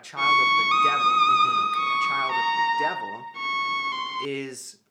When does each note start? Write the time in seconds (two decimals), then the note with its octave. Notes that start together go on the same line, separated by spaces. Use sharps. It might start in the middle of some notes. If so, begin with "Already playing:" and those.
0.18 C#6
0.71 D#6
1.78 C#6
2.31 A#5
3.38 C#6
3.92 C6